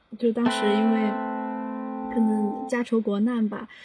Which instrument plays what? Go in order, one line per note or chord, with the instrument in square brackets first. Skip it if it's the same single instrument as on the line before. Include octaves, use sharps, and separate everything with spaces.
[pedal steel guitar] A3 C4 B4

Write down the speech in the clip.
就当时因为可能家仇国难吧，